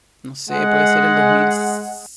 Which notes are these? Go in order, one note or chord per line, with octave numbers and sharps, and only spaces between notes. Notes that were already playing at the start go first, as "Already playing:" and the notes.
G#3 F#5